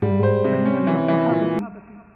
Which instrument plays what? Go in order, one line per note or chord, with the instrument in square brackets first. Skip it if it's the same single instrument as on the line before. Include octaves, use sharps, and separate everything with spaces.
[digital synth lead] G#2 [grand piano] G3
[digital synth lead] G2
[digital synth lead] G#2 [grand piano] C5
[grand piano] C3
C#4
E3
E3
A#2